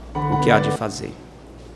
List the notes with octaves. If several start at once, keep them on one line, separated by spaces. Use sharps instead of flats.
D3 F#5 B5
F#5 B5
B3
D5 F#5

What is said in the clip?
o que há de fazer.